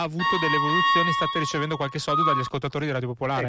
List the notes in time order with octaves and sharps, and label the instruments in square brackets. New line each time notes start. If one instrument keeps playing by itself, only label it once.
[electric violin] A#5 [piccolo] C#6
[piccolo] C6
C#6
[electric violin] A#5
[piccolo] D#6
C#6